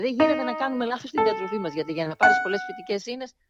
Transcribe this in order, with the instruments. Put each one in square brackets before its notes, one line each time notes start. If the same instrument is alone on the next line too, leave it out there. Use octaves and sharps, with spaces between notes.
[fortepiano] D#4
A4
F#5